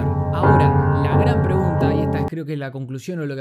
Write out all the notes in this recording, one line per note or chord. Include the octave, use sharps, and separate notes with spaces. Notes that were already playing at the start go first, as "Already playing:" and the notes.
Already playing: G1 F2 C#3
G1 F2 C#3
G1 F2 C#3
F1 F2 C#3 G#3 C#4